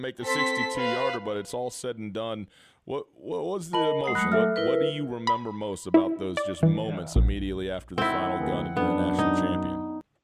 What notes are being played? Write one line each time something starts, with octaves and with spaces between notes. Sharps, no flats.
C4 A4 C6 B6
B4 F5
A#4 D#5 A5 B5 F#7
G#3 F#5 D#6
F#3 A3 B5 D#6 F#6
A4 E5 F6
E4 A#4 B4
B5
E4
D5
E3
A#1
D2 D#3 C4 E4 F#5
D2 A#3 B3 G#4
F#2 B3 D4
D#4